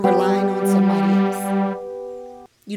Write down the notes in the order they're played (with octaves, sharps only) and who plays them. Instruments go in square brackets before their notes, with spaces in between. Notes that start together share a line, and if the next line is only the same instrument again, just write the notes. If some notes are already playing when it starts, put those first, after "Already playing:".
[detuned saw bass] G3 [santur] B3 G4